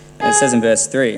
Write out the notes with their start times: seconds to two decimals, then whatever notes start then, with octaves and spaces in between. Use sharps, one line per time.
0.22 G#4